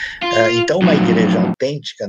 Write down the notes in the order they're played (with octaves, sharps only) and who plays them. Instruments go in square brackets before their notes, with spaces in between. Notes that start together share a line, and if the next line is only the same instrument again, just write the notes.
[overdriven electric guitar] F4
[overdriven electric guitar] F2 A2 [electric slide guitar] F#3 D#4 F#4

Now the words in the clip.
Ah, então, uma igreja autêntica,